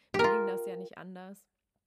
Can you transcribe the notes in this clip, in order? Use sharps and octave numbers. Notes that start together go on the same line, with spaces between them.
F4 G4 A#4